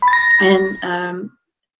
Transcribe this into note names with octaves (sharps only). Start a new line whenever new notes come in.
B5
A6
A#6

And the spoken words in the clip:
En ehm,